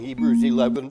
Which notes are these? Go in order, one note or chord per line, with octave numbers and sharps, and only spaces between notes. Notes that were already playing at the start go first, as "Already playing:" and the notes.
A#3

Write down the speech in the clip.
Hebrews 11,